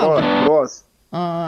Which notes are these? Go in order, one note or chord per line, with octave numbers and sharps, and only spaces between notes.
E4
B3 D4